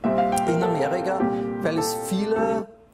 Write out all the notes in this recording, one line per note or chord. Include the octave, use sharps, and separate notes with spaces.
C2 A#2 G3 C4 E5
F5
G5
A#4
A4
C2 A#2 G3 G4
A4
D2 C3 G3 A4